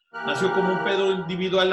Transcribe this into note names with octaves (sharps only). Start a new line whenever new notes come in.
E3 A#3 G4 A#4 F6 F#6
F#2